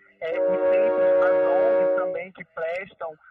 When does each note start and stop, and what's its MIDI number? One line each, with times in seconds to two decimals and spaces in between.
0.32 2.19 63
0.32 2.19 66
0.32 2.19 70
0.32 2.19 73